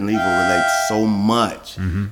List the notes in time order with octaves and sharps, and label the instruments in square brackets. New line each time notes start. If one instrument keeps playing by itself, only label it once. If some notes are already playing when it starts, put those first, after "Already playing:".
[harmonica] E5 F5 G5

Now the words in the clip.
and evil relates so much mm-hmm.